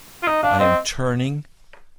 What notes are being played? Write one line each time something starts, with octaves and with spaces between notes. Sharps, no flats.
F4
D#4 D#5
D4 F5
C4 D#5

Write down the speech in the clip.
I am turning